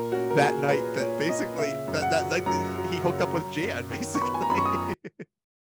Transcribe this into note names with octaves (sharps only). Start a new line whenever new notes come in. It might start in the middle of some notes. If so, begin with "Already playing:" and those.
Already playing: A#2 A#4
C#4 F#4
A#4
A#2 G#4
A#2 B4
A#2 C#5
A#2 D#5
C#3 E5
F#2
F#5
F#3
F#2 A#5
F#3
C#3
F#3
F#2
D#3
C#6
B3 B5
G#5
A#5
F#2 B5
C#6
D#6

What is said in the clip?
that night that basically that that night that he hooked up with Jan basically.